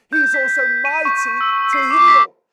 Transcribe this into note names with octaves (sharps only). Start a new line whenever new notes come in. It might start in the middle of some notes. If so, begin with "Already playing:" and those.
G6
B6
D#7
C#6
E6
C7
D6
B6